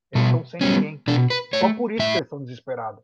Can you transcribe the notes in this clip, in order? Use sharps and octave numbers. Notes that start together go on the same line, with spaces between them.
B2 A4
G3 B3 C#4
B2 D4
B4
A3 C#5
A2 E5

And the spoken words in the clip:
Eles estão sem ninguém. Só por isso que eles estão desesperados.